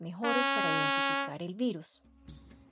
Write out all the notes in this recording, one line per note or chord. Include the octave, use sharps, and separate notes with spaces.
C#4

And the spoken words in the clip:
mejores para identificar el virus.